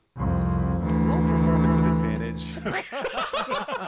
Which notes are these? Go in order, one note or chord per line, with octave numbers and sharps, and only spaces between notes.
C2 F2
D2 E3